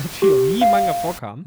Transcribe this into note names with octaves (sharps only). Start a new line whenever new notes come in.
G4
F5